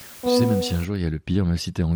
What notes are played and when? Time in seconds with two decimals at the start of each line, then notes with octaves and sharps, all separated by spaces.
0.23 B3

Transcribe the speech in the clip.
tu sais même si un jour il y a le pire, même si t'es en